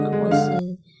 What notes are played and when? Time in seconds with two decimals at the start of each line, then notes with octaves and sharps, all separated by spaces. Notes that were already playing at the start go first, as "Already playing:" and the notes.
Already playing: D3 G#3 D#5
0.13 G#3
0.31 D3 F5